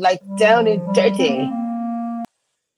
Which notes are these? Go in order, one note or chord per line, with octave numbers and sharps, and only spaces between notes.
G3
F3
G3
C4
A#3
C4
A#3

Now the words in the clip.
like down and dirty.